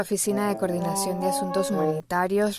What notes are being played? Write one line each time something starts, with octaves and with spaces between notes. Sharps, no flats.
C3
A2
A2
G3
C#4
C#5
D#3